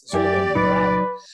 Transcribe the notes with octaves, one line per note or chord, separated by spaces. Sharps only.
F#2 G4 D5 E5 G#5
C2 A#2 C#3 F#3 D#4 B4